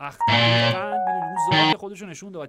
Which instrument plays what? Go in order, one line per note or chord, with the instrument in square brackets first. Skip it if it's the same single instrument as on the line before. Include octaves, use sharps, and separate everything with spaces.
[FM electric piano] A#5
[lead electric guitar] G#2
[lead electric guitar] A#2 [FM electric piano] G#5
[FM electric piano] C#5
F#5
G#5
G#5
A#5
[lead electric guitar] D#3